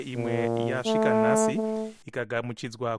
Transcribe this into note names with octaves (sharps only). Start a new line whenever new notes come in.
A#2
A3
A3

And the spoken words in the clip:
imwe yasvika nhasi ikagamuchidzwa